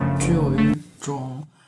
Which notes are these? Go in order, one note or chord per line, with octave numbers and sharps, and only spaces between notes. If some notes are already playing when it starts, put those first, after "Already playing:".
Already playing: G1 F#2 C#3 F3 A3
G1
A3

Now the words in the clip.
具有一种